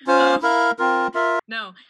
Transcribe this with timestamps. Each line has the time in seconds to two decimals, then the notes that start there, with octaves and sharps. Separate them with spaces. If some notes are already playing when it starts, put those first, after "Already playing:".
0.07 C#4 F4 C5 F5
0.42 E4 A#4 F5
0.79 C4 F4 A#4
1.14 F4 A#4 E5